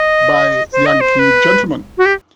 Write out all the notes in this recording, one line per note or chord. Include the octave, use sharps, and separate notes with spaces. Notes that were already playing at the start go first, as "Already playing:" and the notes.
Already playing: D#5
C5
D#5
C5
B4
F#4
G4